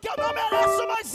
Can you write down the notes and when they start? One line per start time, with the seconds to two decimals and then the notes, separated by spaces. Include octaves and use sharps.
0.18 D5
0.52 G4 E5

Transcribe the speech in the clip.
que eu não mereço, mas